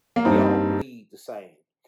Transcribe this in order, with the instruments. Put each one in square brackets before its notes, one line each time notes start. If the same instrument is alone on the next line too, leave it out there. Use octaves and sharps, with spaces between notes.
[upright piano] A#3
[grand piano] G2 G3 D#4 [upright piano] C4